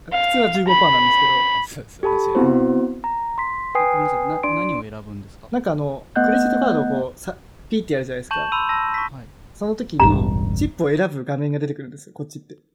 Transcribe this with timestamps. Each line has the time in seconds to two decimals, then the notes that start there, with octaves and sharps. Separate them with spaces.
0.13 F5
0.68 B5
2.03 G4 A4 A5 B5
2.35 B3 C4 E4 F#4 C5
3.04 A#5
3.38 C6 B6
3.75 B4 G5 G#5 D#6 C7
4.43 D4 D5 C6 D7
6.16 A3 B3 D#5 F#5 F#6 G6
8.31 A5 C#6 G6 E7 F#7
8.52 B5 C6 E6 D#7
8.69 A5 E6 A#6
8.94 C#6 B6
10.00 E1 A1 G2 A#5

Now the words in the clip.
普通は15%なんですけど、そうそう、間違いない。うん。えごめんなさい。な、何を選ぶんですか？なんかあの、クレジットカードをこう、さ、ピーってやるじゃないですか。はい。その時に、チップを選ぶ画面が出てくるんですよ、こっちって。